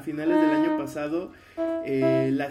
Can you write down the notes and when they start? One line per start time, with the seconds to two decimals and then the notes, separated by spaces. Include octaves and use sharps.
0.28 D#4
1.58 E4
2.02 E4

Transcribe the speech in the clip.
finales del año pasado eh, la